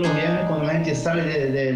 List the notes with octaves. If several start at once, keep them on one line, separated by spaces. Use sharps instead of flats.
D4 D#4 G#4